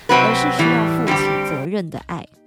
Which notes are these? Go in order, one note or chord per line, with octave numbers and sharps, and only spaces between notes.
C3 F#3 C4 F#4 B4
A2 E3 G3
D3 G3 C4 G4